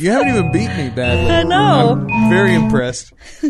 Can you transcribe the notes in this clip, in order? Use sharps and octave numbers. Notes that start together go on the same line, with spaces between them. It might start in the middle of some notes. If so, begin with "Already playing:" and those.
B1 F#2 B2 F#5 D#7
D#3
F2 E3 F3 E7 F7
C#3 G3 D4 D6
B1 B2 A3 A#5 D#7